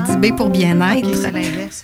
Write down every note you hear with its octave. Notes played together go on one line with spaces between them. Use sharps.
C3 F4
F4
C4
G3
C4
C3 D4
C4
G3 C4
D4
C3 D#4